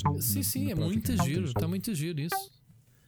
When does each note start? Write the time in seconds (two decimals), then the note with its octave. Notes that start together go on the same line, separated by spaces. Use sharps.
0.05 D3
1.19 F3
1.56 G#2
2.32 G4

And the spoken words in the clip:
Sim, na- sim, sim é muito giro. Está muito giro isso.